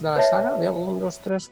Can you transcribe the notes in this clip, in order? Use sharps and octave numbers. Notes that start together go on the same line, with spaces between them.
B4 C#5 D#5 E5 A5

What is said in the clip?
de la saga, aviam, 1, 2, 3,